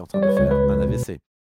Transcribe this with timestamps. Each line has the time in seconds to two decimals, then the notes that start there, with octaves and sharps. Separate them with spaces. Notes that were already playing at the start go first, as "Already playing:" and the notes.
0.14 G3 D5
0.23 C#5
0.29 B4
0.37 C#2 C#5
0.51 B4
0.64 C#2
0.88 B2